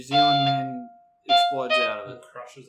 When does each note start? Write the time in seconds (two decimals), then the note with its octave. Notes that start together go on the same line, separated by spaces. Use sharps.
0.12 F5
1.29 F5
1.70 D#5